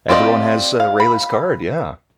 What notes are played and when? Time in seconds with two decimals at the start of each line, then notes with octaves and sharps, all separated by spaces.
0.09 C4 F4 G4 D5 D#5
0.80 F5
1.00 B5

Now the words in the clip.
Everyone has uh, Rayleigh's card. Yeah.